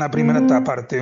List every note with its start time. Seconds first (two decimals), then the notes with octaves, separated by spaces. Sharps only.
0.13 A#3
0.35 C4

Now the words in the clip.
la primera parte